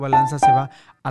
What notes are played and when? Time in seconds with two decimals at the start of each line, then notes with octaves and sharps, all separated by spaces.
0.13 A5
0.43 G5